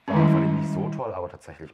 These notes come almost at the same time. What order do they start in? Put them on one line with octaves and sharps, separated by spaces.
C#4 G#3 D#3 E4 G3